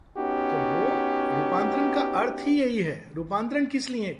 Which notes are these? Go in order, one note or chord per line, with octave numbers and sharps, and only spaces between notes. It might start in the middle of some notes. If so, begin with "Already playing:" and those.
B3 C#4 D#4 F#4 G4